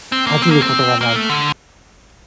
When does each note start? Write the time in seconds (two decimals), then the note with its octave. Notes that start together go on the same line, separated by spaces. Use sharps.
0.12 C4
0.27 A#3
0.42 C4
0.51 A#3
0.61 C4
1.01 A#3
1.15 A3
1.30 D3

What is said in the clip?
恥じることがない。